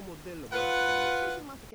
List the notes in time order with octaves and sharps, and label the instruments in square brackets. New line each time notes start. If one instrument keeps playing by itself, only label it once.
[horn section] F4 B4 F#5